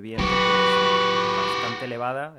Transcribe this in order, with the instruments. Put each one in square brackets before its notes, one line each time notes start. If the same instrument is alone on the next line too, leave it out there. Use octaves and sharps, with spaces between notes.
[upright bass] F#3 [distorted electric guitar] F#4 G4 [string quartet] B4 [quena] C#6